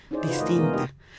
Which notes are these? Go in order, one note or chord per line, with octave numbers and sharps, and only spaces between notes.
C#4 D#4 E4 G#4 C5 D5
C#3 F4 F#4 B4
E3 A3 A#4 C5 D#5
B2 G#3 A#3 B3 G#4 A#4
D4 D#4 G4 D#5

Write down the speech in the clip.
distinta.